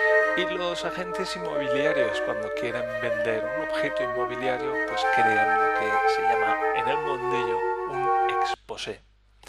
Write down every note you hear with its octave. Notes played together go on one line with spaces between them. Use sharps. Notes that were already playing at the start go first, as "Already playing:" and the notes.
Already playing: A4 D#5
C5
D#4
D#4
C5
D#4
A4
A4
D#4
D#4
A4
A4 D5
A4
C5
D#4
F#4
C5
A4
D#4
C5 D#5
C5 D#5
C5
D#4 D5
D#4 D#5
C5
D#4
D#4
C5
F#4
F#4
D#4
D#4 F#5
A4
D#4 D#5
C5 F#5
A4 G5
D#4
D#4
A4
D#4 G5
C5
A4
A4
A4
C5
D#4
A4
A#4 A5
F#4
F#4
F#4
A#4
A#4
F#4
F#4
F#4 G5
A#4
F#4
A#4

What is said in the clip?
Y los agentes inmobiliarios cuando quieren vender un objeto inmobiliario pues crean lo que se llama en el mundillo un exposé.